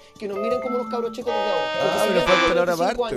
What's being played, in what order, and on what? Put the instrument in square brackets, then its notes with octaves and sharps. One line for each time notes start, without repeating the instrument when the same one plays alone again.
[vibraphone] C5 E5 D#6
A3 E6
[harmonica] D#4 [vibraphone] B4 C#5 G#5
[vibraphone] C5 C#5 E5
[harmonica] E3 F3 D6 [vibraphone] E4